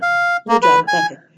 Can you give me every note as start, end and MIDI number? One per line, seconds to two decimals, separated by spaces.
0.02 0.37 77
0.48 0.57 58
0.62 0.80 71
0.88 1.06 80